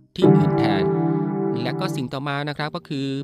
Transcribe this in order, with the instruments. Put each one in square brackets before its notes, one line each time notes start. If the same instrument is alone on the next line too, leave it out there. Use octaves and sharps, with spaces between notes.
[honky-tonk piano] D3 E3 G3